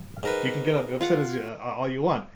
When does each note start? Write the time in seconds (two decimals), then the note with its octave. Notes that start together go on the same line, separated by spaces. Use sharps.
0.23 G#2 A#4 B4
1.01 F4 F5 F#5